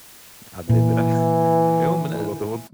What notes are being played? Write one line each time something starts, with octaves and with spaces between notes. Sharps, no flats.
A#2 E3